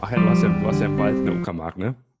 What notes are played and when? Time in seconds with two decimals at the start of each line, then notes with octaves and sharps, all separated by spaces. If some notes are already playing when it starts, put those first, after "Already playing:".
0.17 F3 G3 G4
0.44 E2
0.72 D3
0.98 C4
1.26 F3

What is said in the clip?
Ach ja, du hast ja, du warst ja im Wald in der Uckermark, ne?